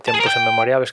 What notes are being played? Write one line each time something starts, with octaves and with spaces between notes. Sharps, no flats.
A5
G#4
A#4
G5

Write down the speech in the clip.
tiempos inmemoriales,